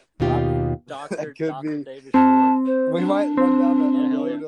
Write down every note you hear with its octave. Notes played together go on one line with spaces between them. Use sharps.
D#2 B2 D#4 F4 G4
C4 A5
C5
D4
C4